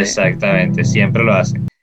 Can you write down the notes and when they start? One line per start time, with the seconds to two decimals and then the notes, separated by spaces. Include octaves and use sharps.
0.23 C3 E3
0.52 E3 G3
0.67 B2
0.80 A2 C3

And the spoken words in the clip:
Exactamente, siempre lo hacen.